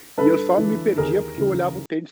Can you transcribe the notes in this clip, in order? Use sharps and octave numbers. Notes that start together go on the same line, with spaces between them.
G2 A4 B4
E3
D#2 G#4 A#4
C#3 E3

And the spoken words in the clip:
E eu só não me perdia porque eu olhava o tênis